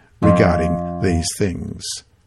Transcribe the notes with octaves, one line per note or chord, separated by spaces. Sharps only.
F2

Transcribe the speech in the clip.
regarding these things.